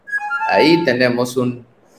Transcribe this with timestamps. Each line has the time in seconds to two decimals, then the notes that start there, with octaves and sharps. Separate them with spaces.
0.08 G#6
0.19 G#5
0.29 F6
0.39 A5